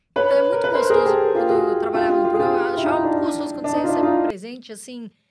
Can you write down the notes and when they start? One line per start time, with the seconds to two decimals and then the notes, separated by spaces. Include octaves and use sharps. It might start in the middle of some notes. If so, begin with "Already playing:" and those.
0.16 B4 C#5
0.52 A#4
0.64 B4
0.75 A#4 C5
0.90 G#4 A#4
1.05 G4 A4
1.35 F4 G4
1.50 F#4 G#4
1.94 F4 G4
2.09 F4 G4
2.24 F4 G4
2.34 G#4
2.39 F4 G4
2.77 E4
2.83 D#4 F4
2.94 D#4
3.04 D4
3.64 D4
3.73 D#4
3.84 F4
3.88 D4 E4
4.03 D#4 F4